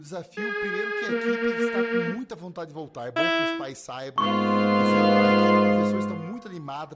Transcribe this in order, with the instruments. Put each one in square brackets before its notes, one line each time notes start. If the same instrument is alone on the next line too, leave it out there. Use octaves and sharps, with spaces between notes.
[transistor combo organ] G#4
A#3
[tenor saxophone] E4
[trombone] G#2 [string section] A#3 B3 F4 [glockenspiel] C#6